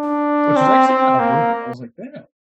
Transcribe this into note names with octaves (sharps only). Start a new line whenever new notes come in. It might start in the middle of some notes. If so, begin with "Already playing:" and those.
Already playing: D4
C4
C4
A#3